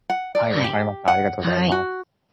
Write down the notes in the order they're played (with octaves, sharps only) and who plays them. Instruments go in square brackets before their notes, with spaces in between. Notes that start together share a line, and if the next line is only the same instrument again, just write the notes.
[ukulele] F#5
D5
G4
F#5
F#4